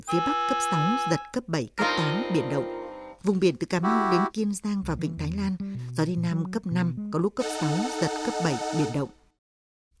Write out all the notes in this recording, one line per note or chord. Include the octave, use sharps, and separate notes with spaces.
G#5 E6
G2 C4 D#4 F4 A#4
E4 F#4 G4
C2
E3
E2
G3
B2
A#2
F#3
B2
G#3
D#4 A4 F#5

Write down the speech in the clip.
phía Bắc cấp 6, giật cấp 7, cấp 8, biển động. Vùng biển từ Cà Mau đến Kiên Giang và Vịnh Thái Lan, gió đi Nam cấp 5, có lúc cấp 6, giật cấp 7, biển động.